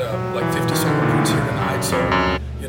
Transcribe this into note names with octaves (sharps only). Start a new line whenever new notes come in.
F#3
E3
D#3
D3
A#2
A2
G#2
G2
F#2
F2
F#2